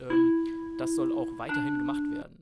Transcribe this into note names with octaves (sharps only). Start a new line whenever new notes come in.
E4
D4